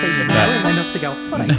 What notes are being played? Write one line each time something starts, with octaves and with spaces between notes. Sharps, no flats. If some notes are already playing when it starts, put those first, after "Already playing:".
Already playing: D3
E3 G3
B3 D4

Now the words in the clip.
say you know Right. him enough to go, all right,